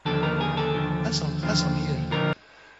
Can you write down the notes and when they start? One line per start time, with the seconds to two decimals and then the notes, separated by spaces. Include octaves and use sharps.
0.05 D#2 D3 F3 A4
0.23 A#4
0.41 G#4
0.57 A4
0.74 D#2 D3 F3
1.43 D#2 D3 F3
2.11 D3 F3 A#4